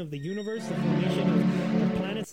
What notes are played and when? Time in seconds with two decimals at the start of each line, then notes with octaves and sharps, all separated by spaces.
0.14 A#6
0.51 D3 F3 F#3 A3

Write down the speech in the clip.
of the universe the formation of, of planets